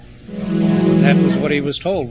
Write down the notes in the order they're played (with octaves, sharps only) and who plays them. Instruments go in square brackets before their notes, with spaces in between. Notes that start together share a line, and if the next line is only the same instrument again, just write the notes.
[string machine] E3 F#3 G#3